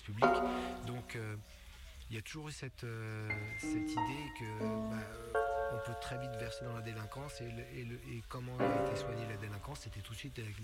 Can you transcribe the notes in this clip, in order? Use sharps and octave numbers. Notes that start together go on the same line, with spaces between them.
F#3 B3 F5
C7
D#3
A#5
A3
A4 C#5 F5 F6 G6
C#3 G3 C4 D4 B4 F5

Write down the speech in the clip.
public. Donc euh, il y a toujours eu cette, euh, cette idée que bah, euh, on peut très vite verser dans la délinquance et, comment a été soignée la délinquance, c'était tout de suite avec